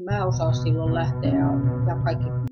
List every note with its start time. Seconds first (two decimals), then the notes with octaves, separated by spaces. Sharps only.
0.10 B2
0.29 B2
0.48 B2
0.67 B2
0.86 B2
1.05 B2
1.25 B2 C#4
1.44 B2
1.64 B2
1.82 B2
2.01 B2
2.20 B2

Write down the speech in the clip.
mä osaa silloin lähteä. Ja, ja kaikki